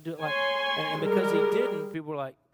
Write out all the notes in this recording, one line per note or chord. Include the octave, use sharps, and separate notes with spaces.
C#5 G#5 C6
G3 G#3 G#4 A#4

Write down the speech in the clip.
do it like, and, and because he didn't, people were like,